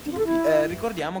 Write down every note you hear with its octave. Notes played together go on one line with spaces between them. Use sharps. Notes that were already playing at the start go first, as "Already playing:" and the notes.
D4
F4
A4
E4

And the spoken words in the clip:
tipi. Eh, ricordiamo